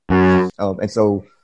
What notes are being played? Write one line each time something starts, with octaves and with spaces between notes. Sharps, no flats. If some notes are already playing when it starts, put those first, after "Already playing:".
F#2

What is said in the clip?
Um, and so